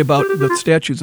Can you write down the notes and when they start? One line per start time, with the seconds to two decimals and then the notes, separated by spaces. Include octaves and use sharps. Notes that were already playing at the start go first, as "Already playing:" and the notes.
0.19 G4
0.29 G4
0.40 G4
0.49 F4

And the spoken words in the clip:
about the statue's